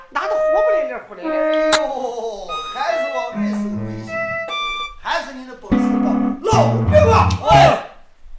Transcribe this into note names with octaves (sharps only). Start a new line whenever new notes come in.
D#5
D#4
D#6
E5
G#3
A2
E5
D6
G#3 B3 C#4
A#2 A3
F2 G#2
C#2 C#3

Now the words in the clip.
拿的活不来了，活来了。哎呦，还是我外甥危险，还是你的本事高，老兵啊！哎，